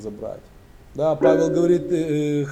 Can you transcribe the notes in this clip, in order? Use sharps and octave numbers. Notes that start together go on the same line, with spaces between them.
D4 F#4 C5 C#5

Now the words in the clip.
забрать. Да, Павел говорит, э,